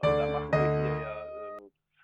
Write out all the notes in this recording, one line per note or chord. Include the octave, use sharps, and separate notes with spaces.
D2 D3 D5
D2 D3 D#5